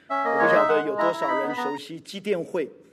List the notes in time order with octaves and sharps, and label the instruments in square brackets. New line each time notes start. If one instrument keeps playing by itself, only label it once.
[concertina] C#4 E5
A#3 D#5
G#3 C#5
D#5
D#4 E5
G#3 F#5
G#3
E4 A#5
E4
A#5
D#4 B5
B3
B5
B3 A#5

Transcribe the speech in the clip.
我不晓得有多少人熟悉机电会